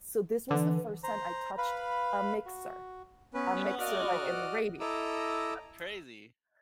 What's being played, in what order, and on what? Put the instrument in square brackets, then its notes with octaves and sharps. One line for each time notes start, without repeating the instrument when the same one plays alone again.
[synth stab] D3 [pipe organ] E3
[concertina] C5 A#5
B4 F5 B5
F#4
[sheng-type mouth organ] B3 C#4 B4
F#4 D5 D#5 F#5 D6 F6
E4 A4 D#5 A#5 D6 E6